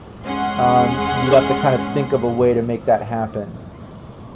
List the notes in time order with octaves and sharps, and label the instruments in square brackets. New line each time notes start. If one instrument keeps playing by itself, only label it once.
[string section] E2 G#3 C#4 G#4 F#5 C6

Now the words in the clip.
Um, you'd have to kind of think of a way to make that happen.